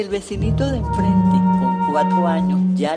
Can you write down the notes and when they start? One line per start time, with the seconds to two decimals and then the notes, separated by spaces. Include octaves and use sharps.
0.35 A1 D2 D#3
0.85 G#2 F#3 G3 A#4
1.88 F#3